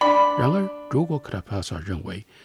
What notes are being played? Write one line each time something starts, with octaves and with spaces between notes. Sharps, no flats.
D4 B5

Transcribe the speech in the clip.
然而，如果克拉帕萨认为